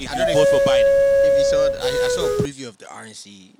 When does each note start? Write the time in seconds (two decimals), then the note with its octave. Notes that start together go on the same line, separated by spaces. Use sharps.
0.12 F#5
0.19 E5
0.27 D5
0.33 C#5
1.82 B4
2.20 G#4